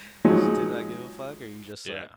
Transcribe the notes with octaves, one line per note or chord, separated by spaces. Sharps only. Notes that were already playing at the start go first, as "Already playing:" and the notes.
F3 F#3 G#3 D#4